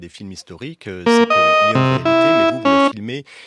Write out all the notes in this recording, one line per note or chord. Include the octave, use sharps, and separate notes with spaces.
A#3
D#5
C3
E4
C#4